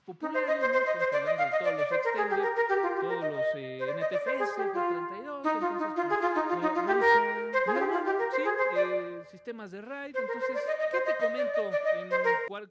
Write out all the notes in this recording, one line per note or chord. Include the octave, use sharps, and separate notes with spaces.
D#4
C5
D#5
C5
C5
D#5
C5
D5
D#5
F5
D#5
D5
D5
C5
A#4
G#4
G4
A#4
A#4
G4
F4
G4
A#4
D#5
D#5
C5
D5
D#5
D5
C5
G#4
G4
F4
D#4
F4
D#4
F4
G#4
F4
D#4
F4
D#4
F4
G4
A#4
C5
G#4
F4
G4
F4
G4
A#4
C5
G#4
C5
D5
C5
A#4
C5
D5
D#5
D#5
C5
D#5
D#5
D5
D#5
D5
D#5
C5
A#4